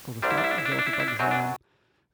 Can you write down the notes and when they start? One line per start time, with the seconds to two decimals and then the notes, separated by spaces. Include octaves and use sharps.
0.22 C2 C3 G3 D4
0.31 E4
0.38 D4
0.44 E4
0.51 D4
0.58 E4
0.65 D4
0.72 E4
0.79 D4
0.86 E4
0.93 D4
1.00 E4
1.08 D4
1.19 F#2 F#3 C4
1.31 D4